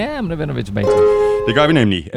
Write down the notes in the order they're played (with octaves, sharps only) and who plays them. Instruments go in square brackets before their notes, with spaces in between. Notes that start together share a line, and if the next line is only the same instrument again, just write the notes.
[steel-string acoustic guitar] G#4 C5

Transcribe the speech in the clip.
Ja, men det vender vi tilbage til. Det gør vi nemlig.